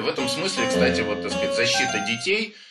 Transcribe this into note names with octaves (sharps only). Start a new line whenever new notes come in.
C#4
C4
F2
C#4
G5
F5